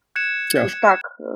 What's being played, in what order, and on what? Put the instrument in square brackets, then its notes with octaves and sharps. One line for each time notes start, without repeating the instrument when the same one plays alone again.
[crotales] F#6 G#6 C#7 E7